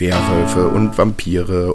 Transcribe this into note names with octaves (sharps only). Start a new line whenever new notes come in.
A2 C#4 E5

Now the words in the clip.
Werwölfe und Vampire